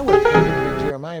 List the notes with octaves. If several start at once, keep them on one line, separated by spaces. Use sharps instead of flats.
G4
G#4
A#4
C3 E3 G3 G#4